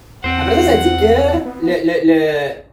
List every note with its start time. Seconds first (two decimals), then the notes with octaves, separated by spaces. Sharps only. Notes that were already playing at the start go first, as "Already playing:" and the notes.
0.24 E2 C4 C5 F#5
1.45 B3